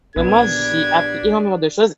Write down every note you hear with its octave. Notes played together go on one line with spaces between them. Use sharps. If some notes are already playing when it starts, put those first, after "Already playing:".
A#1 G3 B3 D4 G#6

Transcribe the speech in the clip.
Vraiment, j'ai appris énormément de choses.